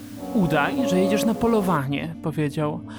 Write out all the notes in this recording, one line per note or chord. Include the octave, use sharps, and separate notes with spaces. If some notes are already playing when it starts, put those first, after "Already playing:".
B2 F#3 A#3 C#4
C#5
A#2 F3 A#3 C#4
D#5
C#3 F3 G#3 B3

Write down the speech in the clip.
Udaj, że jedziesz na polowanie, powiedział,